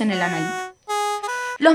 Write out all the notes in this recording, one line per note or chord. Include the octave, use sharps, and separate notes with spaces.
F#4
G#4
G#4
B4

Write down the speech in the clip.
en el analito. Los